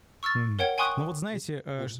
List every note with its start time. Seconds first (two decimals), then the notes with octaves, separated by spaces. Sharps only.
0.23 C#6 E6 F6 A6
0.59 A#4 C#5 F#5 G5 G#6
0.78 G5 G#5 C6 C#6 D#6 F#6